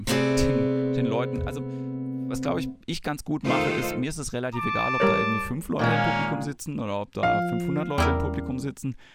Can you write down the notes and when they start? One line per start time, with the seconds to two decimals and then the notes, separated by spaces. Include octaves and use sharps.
0.07 C3 A3 B3 C4 G#4 D5
3.44 D#3 A3 D#4 F4 A4 C5
4.54 A5 D6
5.00 G3 A#4 C#5
5.79 A#2 D#3 G#3 A#3 C#4
7.23 F3 F5
7.98 E2 G3 C#4 E4 A#4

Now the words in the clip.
den, den Leuten, also was glaube ich, ich ganz gut mache, ist, mir ist es relativ egal, ob da irgendwie fünf Leute im Publikum sitzen oder ob da 500 Leute im Publikum sitzen.